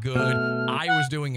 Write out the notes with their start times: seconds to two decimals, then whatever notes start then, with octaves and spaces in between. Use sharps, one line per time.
0.16 B2 A3 F6
0.87 F#5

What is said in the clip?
good. I was doing